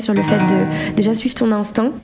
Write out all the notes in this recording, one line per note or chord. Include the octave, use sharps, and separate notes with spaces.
D#3
B2
D#3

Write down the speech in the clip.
sur le fait de déjà suivre ton instinct.